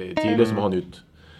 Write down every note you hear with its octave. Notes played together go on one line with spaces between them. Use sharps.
D#4
A#3
A2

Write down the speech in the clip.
tidlig, og så må han ut.